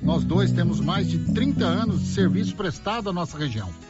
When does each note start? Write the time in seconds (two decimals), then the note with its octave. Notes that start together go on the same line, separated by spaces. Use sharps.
0.03 D#2 C#3 F#3 B3
0.33 B2 F#3 B3
0.64 C#2 C#3 E3 G#3
0.95 G#2 E3 B3
1.26 F#2 E3 G#3 C#4
1.56 G#2 F#3 B3
1.87 F#2 C#3 F#3
2.17 A2 F#3 C#4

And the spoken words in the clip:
Nós dois temos mais de 30 anos de serviço prestado à nossa região.